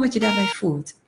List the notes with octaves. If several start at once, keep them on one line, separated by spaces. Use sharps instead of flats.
A#4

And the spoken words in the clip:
wat je daarbij voelt.